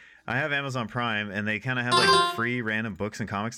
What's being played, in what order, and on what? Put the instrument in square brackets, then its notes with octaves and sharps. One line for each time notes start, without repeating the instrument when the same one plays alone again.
[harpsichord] F4
A4
G4
C5
F4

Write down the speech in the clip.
I have Amazon Prime, and they kind of have like free random books and comics